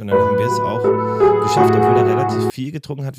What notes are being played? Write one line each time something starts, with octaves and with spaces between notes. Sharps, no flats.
A2 B4
F#3
A2 A4
F#3 G#4
A2 F#4
F#3
A2